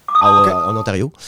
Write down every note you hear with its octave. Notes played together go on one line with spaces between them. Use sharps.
D6
D#6
A5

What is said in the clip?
ah ouais, en Ontario.